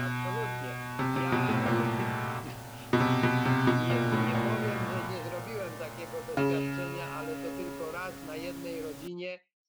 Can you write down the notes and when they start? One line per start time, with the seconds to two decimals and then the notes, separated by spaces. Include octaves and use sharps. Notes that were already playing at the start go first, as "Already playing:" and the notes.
Already playing: B2
0.99 C3
1.16 C3
1.32 B2
1.49 A2
1.66 A#2
2.93 B2
3.00 C3
3.23 B2
3.45 C3
3.67 B2
3.90 A#2
4.12 A2
4.34 A#2
6.37 C#3